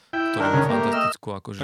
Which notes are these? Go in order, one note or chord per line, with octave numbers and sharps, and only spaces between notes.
E4 G5
D#3 D4 A#4
C#3
A3 A#3 G4
D#5 E6 F6